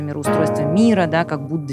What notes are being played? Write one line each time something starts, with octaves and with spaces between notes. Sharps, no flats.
A#2 G#3 D#4